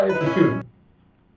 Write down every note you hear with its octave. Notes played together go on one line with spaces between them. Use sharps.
B4
D#4
E4
C#4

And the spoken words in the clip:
jujur.